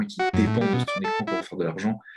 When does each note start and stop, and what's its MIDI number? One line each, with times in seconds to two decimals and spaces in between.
0.19 0.29 66
0.34 0.46 42
0.47 0.58 45
0.61 0.73 55
0.73 0.83 47
0.88 0.98 74
1.04 1.20 69
1.27 1.40 64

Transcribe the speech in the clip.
et qui dépend de son écran pour faire de l'argent,